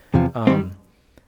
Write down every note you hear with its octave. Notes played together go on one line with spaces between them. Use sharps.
E2 C3 F3
D#3 G3 A#3 C4